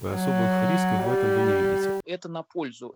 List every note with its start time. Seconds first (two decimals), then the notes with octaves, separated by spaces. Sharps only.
0.14 F#3
1.04 G3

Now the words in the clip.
Особых рисков в этом вы не видите? Это на пользу.